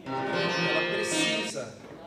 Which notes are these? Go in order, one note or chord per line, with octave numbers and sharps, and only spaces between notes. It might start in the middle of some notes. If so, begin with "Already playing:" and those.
C3
A#2
G#3
F3 A#3
F3 A#3
A#3 D#4